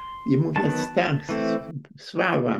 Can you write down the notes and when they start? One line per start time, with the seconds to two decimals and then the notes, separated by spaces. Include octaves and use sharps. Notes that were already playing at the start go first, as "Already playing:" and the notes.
Already playing: C6
0.56 D#3 F#3 B3 A5
1.29 E3 A3 C4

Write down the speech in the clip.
I mówię, tak, Sława,